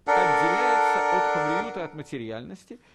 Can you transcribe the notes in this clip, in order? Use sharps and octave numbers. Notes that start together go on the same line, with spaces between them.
D4 A4 A#4 F#5